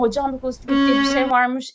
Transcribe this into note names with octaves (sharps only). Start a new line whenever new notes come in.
C#4